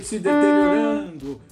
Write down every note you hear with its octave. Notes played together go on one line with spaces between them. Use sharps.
D4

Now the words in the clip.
se deteriorando,